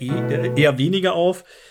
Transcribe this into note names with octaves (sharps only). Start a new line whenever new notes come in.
B2 A3 E4